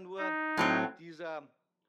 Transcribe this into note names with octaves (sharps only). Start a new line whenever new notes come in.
D#4
A2 F#3 C4